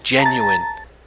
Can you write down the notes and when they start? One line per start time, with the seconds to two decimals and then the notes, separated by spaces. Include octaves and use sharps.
0.19 A5
0.22 A#5
0.26 A6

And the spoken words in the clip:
Genuine